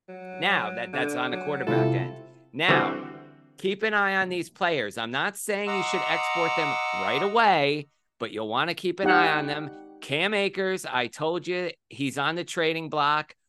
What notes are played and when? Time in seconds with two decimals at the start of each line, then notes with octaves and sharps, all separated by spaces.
0.08 F#3
0.93 D3
1.32 F#3
1.67 C3 E4 F4 A4
2.68 D3 E3 G3 C4 F#4
5.67 D#5 F#5 A#5 C6 D6 E6
9.03 D#4 G4 F#5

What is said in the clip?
Now that that's on the quarterback end. Now keep an eye on these players. I'm not saying you should export them right away but you'll want to keep an eye on them. Cam Akers, I told you he's on the trading block.